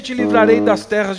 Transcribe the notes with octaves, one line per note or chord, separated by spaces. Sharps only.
G#2